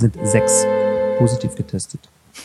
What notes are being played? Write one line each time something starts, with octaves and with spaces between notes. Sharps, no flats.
G#2 G#3 B3 A4 C5